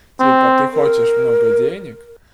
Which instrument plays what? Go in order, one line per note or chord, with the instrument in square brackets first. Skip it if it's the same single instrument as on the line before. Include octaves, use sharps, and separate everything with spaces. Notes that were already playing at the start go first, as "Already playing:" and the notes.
[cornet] C4
[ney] A#4